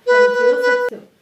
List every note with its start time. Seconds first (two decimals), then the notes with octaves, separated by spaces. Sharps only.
0.07 B4
0.33 B4
0.61 B4